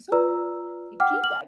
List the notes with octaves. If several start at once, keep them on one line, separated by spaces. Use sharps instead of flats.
F4 B4 D5 A#5 E6
F#5 G5 D6 F6
F6 F#7